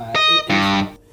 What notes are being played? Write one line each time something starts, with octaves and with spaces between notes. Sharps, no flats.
D#5
G2